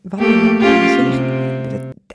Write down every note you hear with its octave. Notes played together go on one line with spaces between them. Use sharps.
A3 A#3 G4
C#4 F4 G4
C3